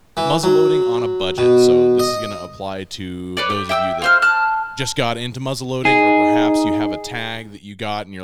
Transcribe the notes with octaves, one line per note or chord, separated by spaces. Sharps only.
E3
F#3
B2
D#5
B4 C#5 D5
G4
E5 G5 D#6 E6
F4 C5 F6
A5 F6 F#6
D#4 G#4